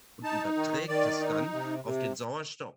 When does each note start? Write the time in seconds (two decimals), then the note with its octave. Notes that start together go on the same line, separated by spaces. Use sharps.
0.23 D#4 A5
0.56 D#3
0.88 D#3 D5
1.20 D#4
1.53 C3
1.84 C3